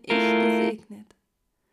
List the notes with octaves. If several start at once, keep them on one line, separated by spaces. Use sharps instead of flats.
A3 E4 F4 A#4